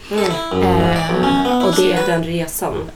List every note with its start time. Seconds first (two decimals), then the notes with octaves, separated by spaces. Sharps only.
0.18 A4
0.31 E4
0.52 F#2
0.80 G#2
0.96 D5
1.09 B1
1.23 C#4
1.45 B3
1.60 E4
1.73 D4
1.97 B4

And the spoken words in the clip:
Mm. Eh, och Se det den resan.